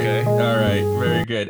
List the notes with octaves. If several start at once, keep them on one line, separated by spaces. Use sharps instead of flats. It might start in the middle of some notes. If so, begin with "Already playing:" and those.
Already playing: A#2 G#4
G#3
G2
E3